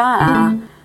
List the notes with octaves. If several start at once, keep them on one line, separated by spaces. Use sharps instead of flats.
D3
C4
A3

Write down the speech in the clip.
er